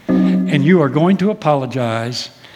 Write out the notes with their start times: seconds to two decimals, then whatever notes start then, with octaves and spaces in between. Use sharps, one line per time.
0.09 F#3 C4 D#4